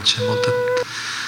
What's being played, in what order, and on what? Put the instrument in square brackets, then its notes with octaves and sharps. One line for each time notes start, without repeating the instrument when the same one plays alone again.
[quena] B4